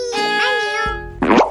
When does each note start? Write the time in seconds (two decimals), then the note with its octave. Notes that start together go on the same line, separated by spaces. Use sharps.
0.13 G#4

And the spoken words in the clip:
咪，爱你哟。